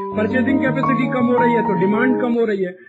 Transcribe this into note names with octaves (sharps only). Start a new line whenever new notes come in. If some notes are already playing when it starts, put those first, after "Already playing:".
Already playing: G3 B5
G2
A#3
D#4
D#3
A#3 C#6
C#4
A#2
E3 A#5
A#3
A#5
C#3
G#3
D#4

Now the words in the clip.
परचेजिंग कैपेसिटी कम हो रही है तो डिमांड कम हो रही है।